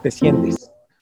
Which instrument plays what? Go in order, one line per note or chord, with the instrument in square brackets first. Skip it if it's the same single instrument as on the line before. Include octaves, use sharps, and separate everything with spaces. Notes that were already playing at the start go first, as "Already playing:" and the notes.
[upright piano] F2 E3 A3 C4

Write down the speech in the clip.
te sientes.